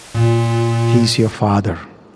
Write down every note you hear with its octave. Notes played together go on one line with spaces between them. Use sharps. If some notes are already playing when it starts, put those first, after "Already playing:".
A#2